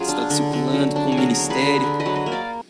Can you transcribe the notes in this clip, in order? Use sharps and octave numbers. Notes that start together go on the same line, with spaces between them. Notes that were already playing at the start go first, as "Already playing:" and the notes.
Already playing: F#3 F4 G#4
D4
D3
D3
F#3
D4
G#4
F#3 F#4 A#4
A#3
G#4 B4
D3
D3
B4 D#5
F#3
B4 D#5
A#3
D5 F5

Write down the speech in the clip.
que está discipulando, com o ministério.